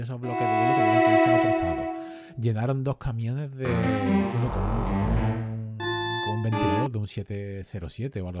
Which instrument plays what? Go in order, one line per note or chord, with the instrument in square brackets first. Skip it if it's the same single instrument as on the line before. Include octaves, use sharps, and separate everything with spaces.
[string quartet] E4 F#4
[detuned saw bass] F2
C4
G3
A#2
F#1
G2
A1
A2
[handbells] F4 [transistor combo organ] A5
[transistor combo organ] G#3 D4 [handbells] D#4 A5